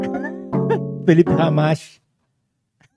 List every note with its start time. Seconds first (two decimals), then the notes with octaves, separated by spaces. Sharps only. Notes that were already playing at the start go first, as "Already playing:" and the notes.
Already playing: G3 C4 F4
0.53 C#3 F#3 A3
1.27 D3 F#3 A#3 C#4 F#4